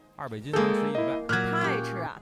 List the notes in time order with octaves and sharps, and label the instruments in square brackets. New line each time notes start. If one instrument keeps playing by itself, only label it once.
[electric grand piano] G#3 G#4 A4 [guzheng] A#3 G5
[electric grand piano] E4 D#5
[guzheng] A#2 F#3 [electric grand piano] F6 F#6 G#6
[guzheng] C#4 G4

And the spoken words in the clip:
二百斤能吃一礼拜。他爱吃啊！